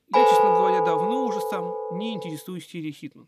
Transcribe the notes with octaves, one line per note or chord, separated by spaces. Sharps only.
A4 B4 C5 G#5 B5